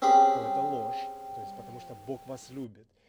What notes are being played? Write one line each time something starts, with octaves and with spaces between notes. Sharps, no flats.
C4 C#4 G4 G#4 B5